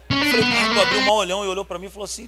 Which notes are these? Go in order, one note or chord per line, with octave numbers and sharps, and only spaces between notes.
C#4
D4
B3
B3
A#3
A3
A#3
B3
C4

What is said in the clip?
Eu falei, cara, tu abriu um mal olhão e olhou para mim e falou assim,